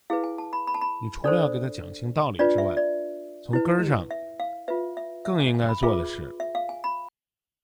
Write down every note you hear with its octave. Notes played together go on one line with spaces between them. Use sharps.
E4 G#4 B4 F5
G#5
A5
B5
B5
A5
B5
D4 A4 C5 D5
D4 F4 B4 D5
E5
D5
E4 B4
E5
F5
F4 B4 E5
E5
E5
G#5
G#5
B5
F4 G#4 B4 E5
E5
F5
G#5
B5